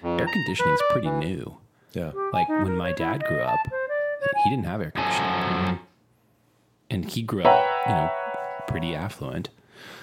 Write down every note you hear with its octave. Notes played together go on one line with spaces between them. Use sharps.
F2
A#5
B4
D5
E3
G4
G#5
D#4
A#4
C#5
E4
D#5
A5
C5
D5
C#5
G#5
F#2 F3 F#3 A4 G#5
B4 C#5 E5 F#5 G5 A#5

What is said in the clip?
air conditioning's pretty new. yeah Like when my dad grew up, he didn't have air conditioning, mm-hmm. and he grew up, you know, pretty affluent.